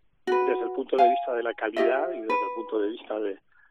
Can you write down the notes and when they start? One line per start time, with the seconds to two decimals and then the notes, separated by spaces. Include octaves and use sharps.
0.27 F#4 B4
0.98 F5 G#5
1.76 F4 G4 D#5 E5
2.30 B4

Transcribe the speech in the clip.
desde el punto de vista de la calidad y desde el punto de vista de,